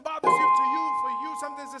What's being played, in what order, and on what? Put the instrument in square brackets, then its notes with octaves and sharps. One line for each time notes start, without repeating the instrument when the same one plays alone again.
[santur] G#5 C6